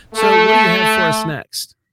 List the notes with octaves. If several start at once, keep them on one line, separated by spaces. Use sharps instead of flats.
A3